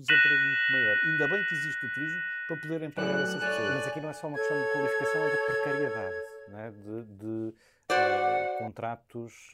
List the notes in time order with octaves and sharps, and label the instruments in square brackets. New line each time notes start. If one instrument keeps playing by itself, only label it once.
[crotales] F#6 A#6 B6 D#7 E7 F#7
[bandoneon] A2 E3 [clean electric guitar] F#3 A4 D5 [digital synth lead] F#6
[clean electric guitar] A4 C#5 [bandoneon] D5 G#5
[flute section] A4 C#5 G#6
[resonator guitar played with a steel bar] F#4 C5 D5 [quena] F#5